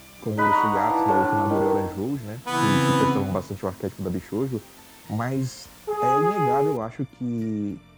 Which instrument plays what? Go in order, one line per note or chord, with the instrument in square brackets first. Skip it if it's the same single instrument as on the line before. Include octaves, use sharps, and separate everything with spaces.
[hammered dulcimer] D#4 B4
F#5 A#5 C#6
A4 D5 F5
E3
A2 A3 D4
D#3
[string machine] C#3 C4 [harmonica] E3 B3
[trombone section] G#4